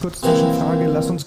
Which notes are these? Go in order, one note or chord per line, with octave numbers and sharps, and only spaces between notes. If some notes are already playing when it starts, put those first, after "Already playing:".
C3 D#3 E3 F#3 G#3 A#3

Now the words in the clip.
kurze Zwischenfrage. Lass uns